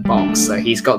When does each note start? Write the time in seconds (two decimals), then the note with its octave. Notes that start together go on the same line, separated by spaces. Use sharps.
0.05 G3
0.17 D4
0.29 A3